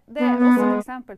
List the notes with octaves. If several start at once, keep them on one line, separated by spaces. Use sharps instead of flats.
B3
B3
G#3